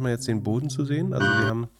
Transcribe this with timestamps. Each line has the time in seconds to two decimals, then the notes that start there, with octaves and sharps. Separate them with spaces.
0.18 C3
1.20 G2 F#6 G6